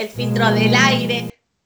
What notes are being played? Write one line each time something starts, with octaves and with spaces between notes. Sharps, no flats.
B2 F3 G#3 A#3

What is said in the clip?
el filtro del aire.